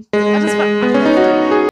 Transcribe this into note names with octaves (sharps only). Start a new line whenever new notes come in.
G#3
G#3
B3
C#4
D#4
F#4
G#4